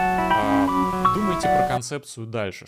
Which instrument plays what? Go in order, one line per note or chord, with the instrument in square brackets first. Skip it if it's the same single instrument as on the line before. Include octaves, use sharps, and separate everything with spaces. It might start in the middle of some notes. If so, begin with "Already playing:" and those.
Already playing: [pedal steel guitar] F#3 F#5 A5
E4
G5 B5
C#4
F#3 B5 D6
F#3
C#6 E6
E4
F#3 D5 F#5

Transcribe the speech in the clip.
А, думайте про концепцию дальше.